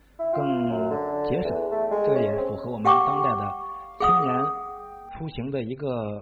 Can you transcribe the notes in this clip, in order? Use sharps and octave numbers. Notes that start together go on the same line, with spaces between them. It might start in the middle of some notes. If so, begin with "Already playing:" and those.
E4
F4
F#2
D3
E2
A3
G#3
C#4
C4
G4 F#5 G5 C#6 D6
G#4 F#5 D#6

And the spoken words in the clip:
更节省，这也符合我们当代的青年出行的一个